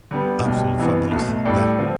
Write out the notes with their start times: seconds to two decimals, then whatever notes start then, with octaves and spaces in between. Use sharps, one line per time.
0.11 D3 G3 B3
0.45 B1 B2 G3
0.78 F1 F2 E3 B3
1.11 B1 B2 A3
1.45 A2 G3 D4 A4 D5
1.79 D3 F3 C4